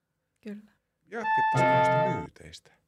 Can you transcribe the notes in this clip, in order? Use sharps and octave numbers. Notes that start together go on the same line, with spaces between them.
A5
C3 F3 A4 D#5 F5